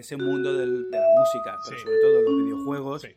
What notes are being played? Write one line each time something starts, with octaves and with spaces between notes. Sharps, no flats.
F#4
E5
D#6
A4
C#4